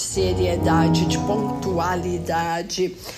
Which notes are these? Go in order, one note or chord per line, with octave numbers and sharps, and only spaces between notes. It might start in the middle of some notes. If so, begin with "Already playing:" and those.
C2 F#2
E2 D#4
C#3 B3
F1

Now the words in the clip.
seriedade, de pontualidade,